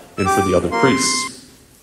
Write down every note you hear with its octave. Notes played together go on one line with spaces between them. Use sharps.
E6
G4 D6
A#3 C6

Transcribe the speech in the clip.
and for the other priests.